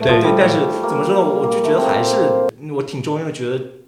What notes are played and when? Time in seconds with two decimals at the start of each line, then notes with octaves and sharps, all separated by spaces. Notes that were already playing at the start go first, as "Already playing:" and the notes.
Already playing: A3
0.09 F3
0.24 G3
0.83 A#3
1.43 A#3
1.63 A3
1.78 C4
1.84 A#3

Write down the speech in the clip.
对，但是怎么说呢？我就觉得还是我挺中庸的，觉得